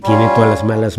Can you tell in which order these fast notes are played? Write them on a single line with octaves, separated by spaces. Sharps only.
G3 C#4 F4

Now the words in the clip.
tienen todas las malas